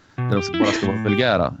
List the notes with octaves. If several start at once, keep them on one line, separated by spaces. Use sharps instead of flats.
B2
G4
E4
A2
G4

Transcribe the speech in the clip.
där de bara ska vara vulgära.